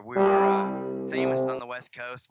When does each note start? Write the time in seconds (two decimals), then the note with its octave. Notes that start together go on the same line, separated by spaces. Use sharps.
0.16 G3
0.61 C2
1.12 C3